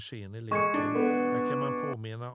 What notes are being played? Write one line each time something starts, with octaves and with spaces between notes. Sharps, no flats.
G#3 C#6 G#6 C#7
D4
B3